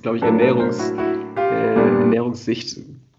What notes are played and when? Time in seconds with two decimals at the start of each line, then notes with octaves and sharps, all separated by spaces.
0.22 A2 F#3 A#3 D4 A4 B4
0.41 A4 B4
0.60 A#4 C5
0.79 E4 F#4
0.98 E4 F#4
1.36 F4 G4
1.76 A#2 G3 B3 D4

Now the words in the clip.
glaube ich, Ernährungs, äh, Ernährungssicht